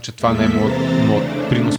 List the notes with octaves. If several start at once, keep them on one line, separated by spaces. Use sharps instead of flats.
E2 G#3 A#3 A4 E5 B6
C3 E3 C4 C5 A#5 A6
C#3 A3 D4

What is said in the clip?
че това не е моят, моят принос,